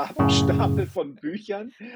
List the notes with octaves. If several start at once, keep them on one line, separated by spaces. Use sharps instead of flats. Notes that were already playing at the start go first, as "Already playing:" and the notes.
F#2 A2 C#3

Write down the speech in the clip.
Stapel von Büchern